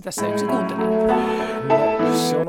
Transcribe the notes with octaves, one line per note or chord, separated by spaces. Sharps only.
A2 G#3
F#3 C#4 E4
F#3 A3
B3 F#4 A4
A3
E4 A4 E5
E3 B3